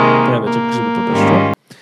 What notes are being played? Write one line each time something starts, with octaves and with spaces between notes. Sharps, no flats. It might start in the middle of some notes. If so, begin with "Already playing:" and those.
Already playing: C3 D#3 G#3 A#3
A#3
G#2 D#3 G3 C#4 F4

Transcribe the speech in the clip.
pojawiać jak grzyby po deszczu,